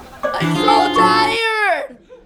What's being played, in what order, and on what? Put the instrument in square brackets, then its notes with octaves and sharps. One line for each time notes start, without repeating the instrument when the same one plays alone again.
[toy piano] C5 D5 D6
[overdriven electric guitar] E3 [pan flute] D4
[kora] G#2 F#3 G#4 [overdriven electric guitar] F4
[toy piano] G#5
[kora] A2 F#3 B3 [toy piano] F5 C#6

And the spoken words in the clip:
I'm so tired.